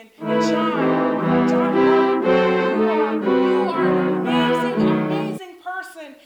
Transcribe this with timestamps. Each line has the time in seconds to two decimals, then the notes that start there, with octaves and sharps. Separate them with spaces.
0.22 D#3 A3 E4 B4
0.72 E3 A3 C4 D#4 G4
1.22 E3 G3 B3
1.73 C4 E4 G4
2.23 F#3 C4 F#4 A4 C5
2.73 A3 D#4 A4
3.23 G3 C4 F#4 B4
3.74 D#3 F#3 C4 F#4
4.24 E3 B3 E4
4.74 D#3 F#3 A3